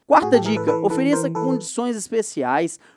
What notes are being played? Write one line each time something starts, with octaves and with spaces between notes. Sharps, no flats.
A2 F#4 G#4
G4 A4
E3 G#4 A#4
A4 B4
E3 A4 B4
E3 A4 B4
E3 A#4 C5
E3 A4 B4